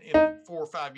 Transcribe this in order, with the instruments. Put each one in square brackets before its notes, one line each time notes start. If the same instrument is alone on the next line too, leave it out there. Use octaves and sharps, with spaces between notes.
[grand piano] D#4